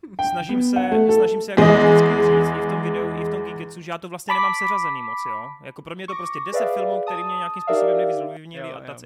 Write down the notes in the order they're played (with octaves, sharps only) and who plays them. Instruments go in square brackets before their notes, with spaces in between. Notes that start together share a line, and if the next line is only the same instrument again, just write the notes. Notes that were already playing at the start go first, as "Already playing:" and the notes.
[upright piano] G5
B3
F#5
A3
A4
[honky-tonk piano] E2 G#3 [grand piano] G#4 D#5
[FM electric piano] A5 B5 D6 B6
[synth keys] C#6 D6 A#6
G#4 B4 D5 E5 F5
A5 D#6
D#4 G4 A#4 D5 E5 F5